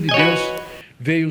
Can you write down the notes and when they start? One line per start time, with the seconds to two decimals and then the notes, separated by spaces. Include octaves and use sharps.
0.09 G#5
0.11 D#5
0.14 C#5
0.17 F#4
0.19 B4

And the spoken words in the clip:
de Deus veio